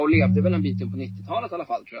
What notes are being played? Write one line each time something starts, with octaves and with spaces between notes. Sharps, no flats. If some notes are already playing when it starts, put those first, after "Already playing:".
G#2 F#3